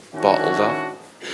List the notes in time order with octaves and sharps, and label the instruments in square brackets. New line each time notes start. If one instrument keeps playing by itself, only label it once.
[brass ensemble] D#3 C#4 D4 E4 F#4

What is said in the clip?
bottled up?